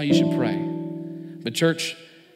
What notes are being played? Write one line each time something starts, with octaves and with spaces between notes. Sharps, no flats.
E3 F#3 D4 E4 C5